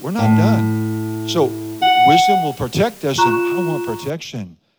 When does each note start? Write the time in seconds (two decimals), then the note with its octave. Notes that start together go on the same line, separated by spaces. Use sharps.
0.19 A2
1.82 F#5
3.18 F4 A#5 C#6 F#6 E7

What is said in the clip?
We're not done. So wisdom will protect us, and I want protection.